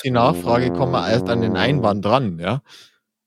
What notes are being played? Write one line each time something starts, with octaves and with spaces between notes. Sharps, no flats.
F2
F2
F#2